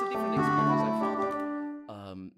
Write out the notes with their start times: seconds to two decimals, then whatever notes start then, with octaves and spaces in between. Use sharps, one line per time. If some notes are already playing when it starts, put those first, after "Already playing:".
Already playing: G4
0.15 A3
0.36 D3 F#4
0.58 A3
0.68 E4
0.80 A3
1.00 D4 G4
1.18 G4
1.23 D4